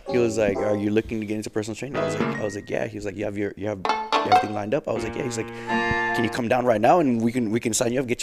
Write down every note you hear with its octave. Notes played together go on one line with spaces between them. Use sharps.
F2 C#4 G4 C#5
E4 G4 A4 A#4 C5 E5
B2 D#3 G#4 B4 E5
F#2 A#2 C#3 A3 A#3
A#6
A3 A4
E3 A3 D4
C5 F#5
A#2
A#3 F4 A5